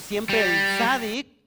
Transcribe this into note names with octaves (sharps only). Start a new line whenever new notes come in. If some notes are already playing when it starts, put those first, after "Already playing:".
G3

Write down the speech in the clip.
siempre el Sadik